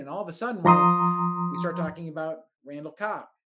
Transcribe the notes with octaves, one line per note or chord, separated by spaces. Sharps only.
F3 A#5 C6 D#6